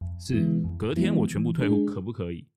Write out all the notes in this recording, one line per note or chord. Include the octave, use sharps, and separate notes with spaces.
F2
E3 G#3 B3 E4
F2
E3 G#3 B3 E4
E3
G#3 D4 G#4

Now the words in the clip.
是嗯隔天我全部退户，可不可以？